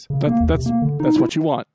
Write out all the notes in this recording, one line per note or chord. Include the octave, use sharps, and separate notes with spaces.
C#3
A#3
D#2
C3
A#3
D3
D#4
E4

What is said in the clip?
That's that's that's what you want.